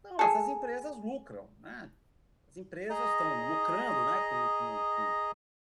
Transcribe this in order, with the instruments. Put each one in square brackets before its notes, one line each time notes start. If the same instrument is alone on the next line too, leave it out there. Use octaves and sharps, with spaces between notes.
[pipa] G#4 A4
[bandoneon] G#4 D#5 A#5